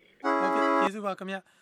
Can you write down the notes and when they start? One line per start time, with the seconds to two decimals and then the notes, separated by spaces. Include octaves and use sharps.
0.24 C#4 E4 G#4 F#5
0.43 G#5
0.61 B5